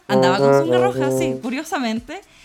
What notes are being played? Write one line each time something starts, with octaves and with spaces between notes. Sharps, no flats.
C3
C#3
B2
C3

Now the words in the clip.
andaba con zunga roja, sí, curiosamente.